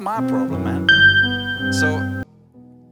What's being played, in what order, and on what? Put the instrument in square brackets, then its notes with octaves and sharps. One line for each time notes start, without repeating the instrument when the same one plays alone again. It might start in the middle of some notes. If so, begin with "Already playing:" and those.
[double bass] B2 C4
F#2 E3
[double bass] G1 [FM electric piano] G6
[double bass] B3
G2 C4